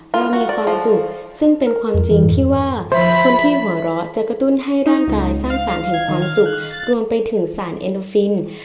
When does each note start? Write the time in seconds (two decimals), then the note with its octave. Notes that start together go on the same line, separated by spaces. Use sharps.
0.14 F4
0.33 F#4
0.49 D5
0.67 F3
1.66 A#4
1.94 F2
2.10 E3
2.23 G#2
2.92 F3 C5 E5 B5
4.86 D#4
5.07 C#2
5.50 F5
5.94 G#6
6.08 D#3
6.22 F5
6.46 F#6
6.71 A6